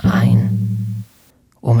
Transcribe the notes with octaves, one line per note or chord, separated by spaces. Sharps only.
A2 F#3 G3